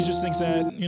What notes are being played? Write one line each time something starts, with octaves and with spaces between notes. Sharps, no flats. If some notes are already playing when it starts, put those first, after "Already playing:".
Already playing: E2 F3 F4
E3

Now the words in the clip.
just thinks that, you